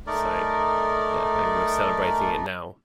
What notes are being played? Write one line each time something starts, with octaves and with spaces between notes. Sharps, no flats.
A3 D#4 A#4 D5